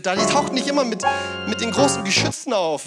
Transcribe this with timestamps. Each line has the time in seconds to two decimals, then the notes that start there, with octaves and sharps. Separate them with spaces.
0.16 D2 F#3 G#3 D4 F4 E5 B5 C#6
0.50 C#4
1.03 F#2 C5 C#5 G5 G#5 F6
1.77 C#3 G4
2.16 A1 C#4 F#4 A#4